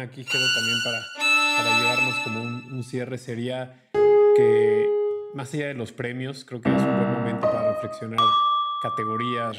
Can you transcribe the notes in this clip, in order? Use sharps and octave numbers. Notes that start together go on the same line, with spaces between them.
F6 F#6
D4 E6
G#4
C2
D#5
D6